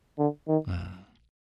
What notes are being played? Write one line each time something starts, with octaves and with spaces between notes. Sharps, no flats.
D3
D#3